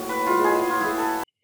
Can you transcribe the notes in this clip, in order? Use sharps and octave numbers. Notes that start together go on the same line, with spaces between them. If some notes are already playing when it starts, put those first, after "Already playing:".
Already playing: A2 F#3 A#3
B4
F4
G#4
F4
E4
A4